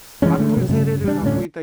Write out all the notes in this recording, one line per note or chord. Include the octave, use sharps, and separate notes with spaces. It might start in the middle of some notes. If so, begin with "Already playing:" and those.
E3 F#3 G#3 C#4
D3 A3
B2 F#3
G2 C#3
G3 D4
D1 A2 D3 C#4